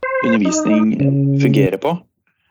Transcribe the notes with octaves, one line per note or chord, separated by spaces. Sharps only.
C5
D#4
C#3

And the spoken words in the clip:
undervisning fungerer på.